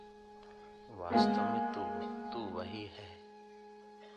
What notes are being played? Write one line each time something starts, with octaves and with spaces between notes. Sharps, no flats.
G#3 A#3 B3